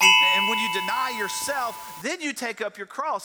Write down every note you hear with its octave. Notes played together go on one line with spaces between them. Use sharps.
A5 B5 C7 C#7 E7 F#7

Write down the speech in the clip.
And when you deny yourself, then you take up your cross.